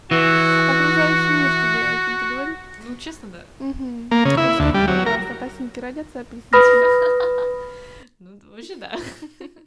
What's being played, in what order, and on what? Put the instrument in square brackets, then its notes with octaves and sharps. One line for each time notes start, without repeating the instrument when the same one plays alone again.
[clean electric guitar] E3 [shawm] F#4
[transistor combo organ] A#3
C#3
E4
D2
G3
F#3
A#4
[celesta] B4 B5 D#6 F6 A#6